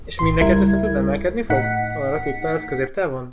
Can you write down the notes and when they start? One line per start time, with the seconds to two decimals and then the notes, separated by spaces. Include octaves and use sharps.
0.19 A1 C6
0.41 C#2 G3 E4 A#4 G#6
1.50 A2 D#4 F#5 B6 C#7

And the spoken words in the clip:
És mind a kettő szerint ez emelkedni fog? Arra tippelsz középtávon?